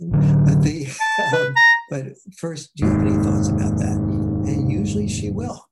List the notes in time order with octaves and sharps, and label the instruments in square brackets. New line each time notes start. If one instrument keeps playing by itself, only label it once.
[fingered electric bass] A1 D3 F#3
[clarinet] A5
B4
A#5
[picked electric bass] F1 D#2 G#2